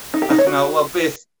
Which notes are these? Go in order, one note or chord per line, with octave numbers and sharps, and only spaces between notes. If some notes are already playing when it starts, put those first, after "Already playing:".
D#4
G4
D#4
C#5
F#4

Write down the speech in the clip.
a chi'n meddwl, wel, beth,